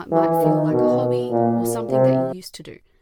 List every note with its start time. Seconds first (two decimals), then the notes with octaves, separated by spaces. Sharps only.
0.12 E3
0.41 D#3
0.71 B2
1.30 A#2
1.89 C3